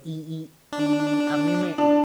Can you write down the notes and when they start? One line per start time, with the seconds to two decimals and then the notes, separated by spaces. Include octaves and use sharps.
0.72 D4
1.78 D4